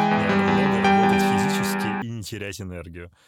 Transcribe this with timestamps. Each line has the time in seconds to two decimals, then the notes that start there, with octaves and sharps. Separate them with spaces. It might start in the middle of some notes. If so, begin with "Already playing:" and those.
Already playing: E3 G#3 G5 G#5
0.11 E2
0.29 G3
0.48 E2
0.66 E2
0.84 G3 G5
1.03 E2
1.13 G5